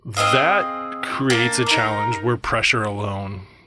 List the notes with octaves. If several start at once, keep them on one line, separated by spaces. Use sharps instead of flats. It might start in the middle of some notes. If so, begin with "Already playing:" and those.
C4 G#4 D#5 F5
A#3 D4
D#4 A#4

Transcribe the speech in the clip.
That creates a challenge where pressure alone